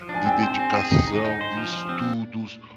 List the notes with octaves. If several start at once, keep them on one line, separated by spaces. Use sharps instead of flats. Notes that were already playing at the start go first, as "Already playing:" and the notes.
Already playing: F3
D4
G#5
C4 G5
C5 G#5
C4
G#4 G5
D#4
D#4
D#4
C5
F3
F3
C4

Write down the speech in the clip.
de dedicação, de estudos,